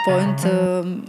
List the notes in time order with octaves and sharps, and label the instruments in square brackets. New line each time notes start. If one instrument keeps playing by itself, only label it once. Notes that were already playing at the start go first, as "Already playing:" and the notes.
Already playing: [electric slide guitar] A#5
C#3
C#3
F3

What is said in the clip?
point, um,